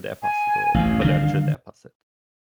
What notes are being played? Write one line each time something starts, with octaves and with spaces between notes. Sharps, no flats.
G#5
A1 F#2 F5
D3 D#3 G3